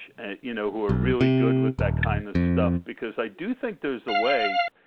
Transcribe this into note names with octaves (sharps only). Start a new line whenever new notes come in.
B1
C3
D#1
F2
F5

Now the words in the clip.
uh, you know, who are really good with that kind of stuff because I do think there's a way